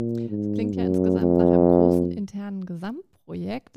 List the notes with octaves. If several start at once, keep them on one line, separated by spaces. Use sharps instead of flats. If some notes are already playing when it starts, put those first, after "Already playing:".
Already playing: A#2
G#2
F#2
F2